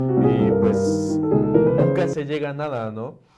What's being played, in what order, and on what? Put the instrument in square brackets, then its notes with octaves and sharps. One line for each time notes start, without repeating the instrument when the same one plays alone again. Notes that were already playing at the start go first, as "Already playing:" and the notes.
Already playing: [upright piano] C3
F#4
C2
G#4
G2 A4
A#4
G2 B4
A#4
D#3
D#3
A4
C#2 G#4
A4
E3 A#4
B4
C#3 C5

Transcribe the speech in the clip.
y pues nunca se llega a nada, ¿no?